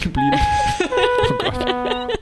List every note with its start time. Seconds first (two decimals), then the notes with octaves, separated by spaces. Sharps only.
0.18 G#5
0.92 B4
1.53 B3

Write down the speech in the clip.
geblieben. oh Gott.